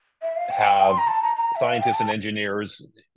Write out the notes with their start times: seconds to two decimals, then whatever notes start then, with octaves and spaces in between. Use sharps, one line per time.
0.22 E5
0.36 F5
0.51 G5
0.89 C6
0.98 A#5
1.08 A5
1.23 A#5
1.36 A#5
1.56 E5
1.68 F5
1.81 G5
1.93 A5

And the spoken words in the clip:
have scientists and engineers